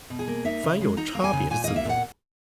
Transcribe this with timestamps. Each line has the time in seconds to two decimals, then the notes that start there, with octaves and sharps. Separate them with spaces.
0.10 B2
0.19 G#4
0.27 A#3
0.45 D#4 E5
0.63 C#3
0.81 G#3
0.97 D#4 A#5
1.15 A#3
1.24 G#5
1.33 C#3
1.50 A#2 G#5
1.64 A#3 D#5
1.76 E5
1.85 A#2 F#5